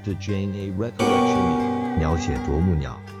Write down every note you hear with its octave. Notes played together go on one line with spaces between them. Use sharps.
B2 C#4 G4 A#4 F#5 G#5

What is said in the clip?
To Jane a Recollection》里 描写啄木鸟，